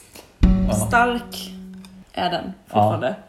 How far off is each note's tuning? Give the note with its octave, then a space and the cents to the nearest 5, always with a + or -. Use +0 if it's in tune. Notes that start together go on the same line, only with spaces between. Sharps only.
F#3 +25